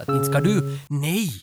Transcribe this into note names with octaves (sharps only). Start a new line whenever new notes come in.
C#3 E6